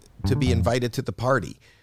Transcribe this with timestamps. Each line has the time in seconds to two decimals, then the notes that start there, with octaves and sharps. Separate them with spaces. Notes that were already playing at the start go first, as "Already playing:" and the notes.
0.24 G2
0.35 D3
0.46 F2